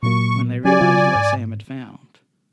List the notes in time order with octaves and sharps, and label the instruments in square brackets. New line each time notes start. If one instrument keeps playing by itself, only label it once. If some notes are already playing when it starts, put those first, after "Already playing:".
[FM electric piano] A#2 F#3 A#3 [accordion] C#6
[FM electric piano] F#3 C#4 G4 [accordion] D5 G#5
[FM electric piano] C#3 F#3 F4
G#2